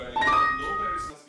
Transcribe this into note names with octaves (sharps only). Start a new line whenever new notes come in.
A5
A#6
D6
D#6